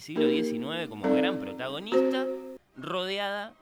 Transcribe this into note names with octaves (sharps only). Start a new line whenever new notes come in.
A#3 D#4 G4 A#4
G3 C4 D#4 A4 D5
C4 F#4 C5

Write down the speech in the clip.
siglo XIX como gran protagonista, rodeada